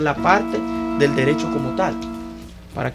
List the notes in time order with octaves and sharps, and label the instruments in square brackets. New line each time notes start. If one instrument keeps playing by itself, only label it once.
[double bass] A#3 E4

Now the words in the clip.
la parte del derecho como tal, para